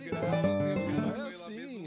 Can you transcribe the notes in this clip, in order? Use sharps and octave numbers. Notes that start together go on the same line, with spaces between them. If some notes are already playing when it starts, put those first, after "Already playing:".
E2 A4
C5
E3
D5
G2 D5
D3
G2 C5
D4
D3
A3
A3